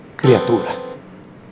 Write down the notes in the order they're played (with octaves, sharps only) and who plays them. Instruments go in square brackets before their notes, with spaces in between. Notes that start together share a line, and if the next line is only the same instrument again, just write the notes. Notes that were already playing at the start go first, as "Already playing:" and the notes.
[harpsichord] B3 C4 A4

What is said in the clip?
criatura.